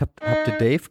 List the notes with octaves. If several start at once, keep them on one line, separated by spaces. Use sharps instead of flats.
D#4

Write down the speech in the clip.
Habt, habt ihr Dave